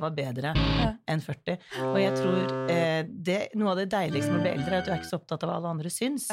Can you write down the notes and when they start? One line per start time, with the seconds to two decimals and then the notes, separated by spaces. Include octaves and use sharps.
0.55 A1 D#3 C#4
1.75 C3
4.09 A2 D3 D4 D5 G6
4.56 E2 F#5 G6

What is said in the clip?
var bedre Ja. enn 40. Og jeg tror eh, det, noe av det deiligste med å bli eldre, er at du er ikke så opptatt av hva alle andre syns.